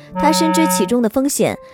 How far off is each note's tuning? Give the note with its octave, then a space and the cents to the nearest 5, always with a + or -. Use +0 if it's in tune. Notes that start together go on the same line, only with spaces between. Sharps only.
F#3 -15